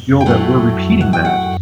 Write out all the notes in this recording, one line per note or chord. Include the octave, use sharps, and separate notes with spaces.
G5
A2 F#3 A3 F#5
F#5
G5
F#5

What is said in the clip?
feel that we're repeating that.